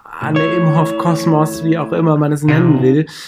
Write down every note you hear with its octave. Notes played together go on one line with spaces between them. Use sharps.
A2 C3
A3 E4 C#5
C3 D4 D#4 F4